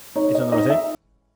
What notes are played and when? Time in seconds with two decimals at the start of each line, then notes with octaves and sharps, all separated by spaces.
0.16 D#4 C#5
0.35 D#5
0.52 D#4 D#5
0.70 E5